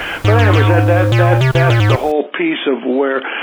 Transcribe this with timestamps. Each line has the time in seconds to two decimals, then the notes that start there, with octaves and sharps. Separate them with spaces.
0.25 G#2
0.39 G2
0.53 G#2
1.12 A#2
1.41 C3
1.55 C3
1.70 A#2
1.80 G#2
1.90 A#2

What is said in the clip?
But anyways, that that that's that's the whole piece of where.